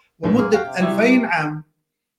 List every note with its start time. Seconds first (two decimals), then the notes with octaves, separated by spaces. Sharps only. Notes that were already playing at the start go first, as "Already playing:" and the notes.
0.24 A#1 A2
0.39 A#3 G#4
0.53 F#4 G4 F5 G5
0.65 C3
0.80 G3 E4 E5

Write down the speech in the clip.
ومدة ألفين عام.